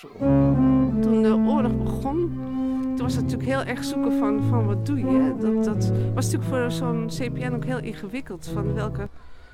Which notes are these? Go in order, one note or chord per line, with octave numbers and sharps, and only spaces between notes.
C#2 C#3 C#4
C4
A3
C2 C3
C4
F#1 E2 C3
C#4
A1 A2
C4
A3
A1 A2 F#3
E3
C2 C3 D#3
C#2 C3 E3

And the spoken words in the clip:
de oorlog. Toen de oorlog begon, toen was het natuurlijk heel erg zoeken van, van wat doe je. Dat, dat was natuurlijk voor zo'n CPN ook heel ingewikkeld. Van welke,